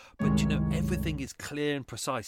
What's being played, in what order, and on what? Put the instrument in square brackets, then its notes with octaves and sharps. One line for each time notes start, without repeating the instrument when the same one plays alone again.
[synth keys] C2 F#2 A2 D#3 G#3 C#5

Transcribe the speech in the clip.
But you know, everything is clear and precise.